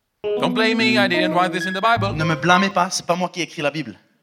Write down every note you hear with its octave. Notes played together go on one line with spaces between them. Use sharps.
G#3
B3
B2
D#4
E3
G#6
A1
C5
C6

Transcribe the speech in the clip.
Don't blame me. I didn't write this in the Bible. Ne me blâmez pas, c'est pas moi qui ai écrit la Bible.